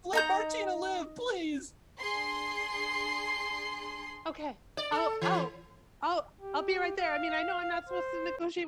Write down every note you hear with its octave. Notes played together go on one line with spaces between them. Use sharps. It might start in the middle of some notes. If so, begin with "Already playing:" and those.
D#4 A#5 G6
D4 G#4 C6 C7
D5
A4
E3
G4
F5
C5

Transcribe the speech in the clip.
let Martina live, please. Okay, I'll I'll I'll I'll be right there. I mean, I know I'm not supposed to negotiate